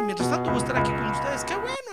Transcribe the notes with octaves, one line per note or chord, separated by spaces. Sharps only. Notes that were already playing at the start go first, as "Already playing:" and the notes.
Already playing: G#4
B2
C#2
C#2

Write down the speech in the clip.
y mientras tanto voy a estar aquí con ustedes. Qué bueno,